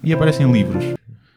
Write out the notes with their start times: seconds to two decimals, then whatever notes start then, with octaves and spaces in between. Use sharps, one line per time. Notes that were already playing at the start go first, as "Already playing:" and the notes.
0.13 C3 C4 E4
0.43 E3 B3 F4 A4
0.74 C3 D4 F4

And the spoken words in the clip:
e aparece em livros.